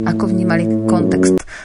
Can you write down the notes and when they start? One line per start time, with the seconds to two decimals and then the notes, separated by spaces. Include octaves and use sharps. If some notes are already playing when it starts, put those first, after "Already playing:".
Already playing: A2
1.01 F#2